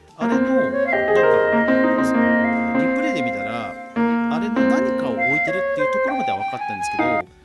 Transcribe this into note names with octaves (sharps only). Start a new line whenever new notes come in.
A#3
C4
C5
C#5
F5
G4 D#5
G#4
C5
A#4
A#3
C4
D#4
C4
A#3 D#5
F5
C4
A#3
C4
F5
C#5
C5
G5
G5
G#5
G#5
D#4 F5